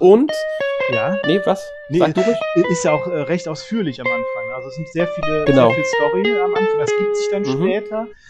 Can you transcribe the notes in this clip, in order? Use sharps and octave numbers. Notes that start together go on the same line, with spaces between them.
D#5
C#5
C5
C#5
D5
E5
D#5
B4
C5
C5
D5
D#5
C#5
C5
A#4
G#4
A4
G#4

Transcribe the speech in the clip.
Und. Ja. Nee, was? Nee, Sag du ruhig. Ist ja auch äh, recht ausführlich am Anfang. Also es sind sehr viele, genau. sehr viel Story am Anfang. Das gibt sich dann mhm. später.